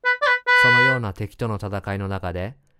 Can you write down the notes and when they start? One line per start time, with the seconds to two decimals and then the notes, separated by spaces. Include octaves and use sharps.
0.05 B4
0.22 D5
0.27 B4
0.47 B4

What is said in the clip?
そのような敵との戦いの中で、